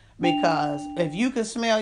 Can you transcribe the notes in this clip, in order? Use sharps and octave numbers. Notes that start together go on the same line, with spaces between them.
D4 G5 F7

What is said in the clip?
Because if you can smell